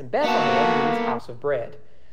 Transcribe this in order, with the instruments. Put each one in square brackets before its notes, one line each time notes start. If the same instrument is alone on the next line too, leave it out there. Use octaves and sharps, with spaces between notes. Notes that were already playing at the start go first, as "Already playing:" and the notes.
[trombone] A#3 [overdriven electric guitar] B3 A4 [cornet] F#4 [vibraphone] F5